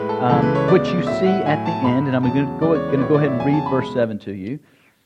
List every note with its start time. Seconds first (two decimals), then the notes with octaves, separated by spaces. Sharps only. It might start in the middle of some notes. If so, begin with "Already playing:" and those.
Already playing: A2 G#3 B4
0.09 A4
0.29 C#2 C#3 E3 G#3 A4
0.42 B4
0.55 C#5
0.68 C#2 B2 G#3 D5
0.88 D5
1.07 A2 F#3 E5
1.26 F#5
1.45 A2 F#3 G#5
1.66 A5
1.84 G#2 G#3 B5
2.23 E2 C#3 F#3 A5
2.62 E2 C#3 E3 G#3 D5
2.75 C#5
2.89 B4
2.97 D5
3.01 A2 F#3 C#5
3.14 D5
3.27 E5
3.40 E2 C#3 F#3 G#5
3.53 A5
3.66 B5
3.78 B2 G#3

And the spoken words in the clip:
um, what you see at the end, and I'm going to, go, going to go ahead and read verse 7 to you,